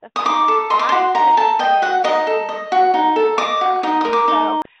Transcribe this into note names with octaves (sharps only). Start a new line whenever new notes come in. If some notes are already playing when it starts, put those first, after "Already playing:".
D#6
D#4 D6
A4
D#5 C6
D6
F#4 C6
D#4 A#5
A4 A5
D#5 G5
F#4 F#5
D#4 D#5
A4
D#5
F#4
D#4
A4
D#5 D6
F#4
D#4 D#6
A#4 D#6
D6
D#4